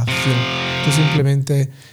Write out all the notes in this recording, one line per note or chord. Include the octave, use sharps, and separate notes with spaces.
C3 F3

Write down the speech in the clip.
acción. Tú simplemente